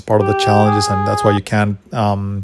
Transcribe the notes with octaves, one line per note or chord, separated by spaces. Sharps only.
G4
G#4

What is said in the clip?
part of the challenges, and that's why you can't